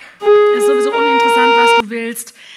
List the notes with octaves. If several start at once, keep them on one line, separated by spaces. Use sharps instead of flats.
G#4
G#4
A#4